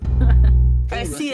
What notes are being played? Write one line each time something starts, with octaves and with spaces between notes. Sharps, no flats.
E1 B1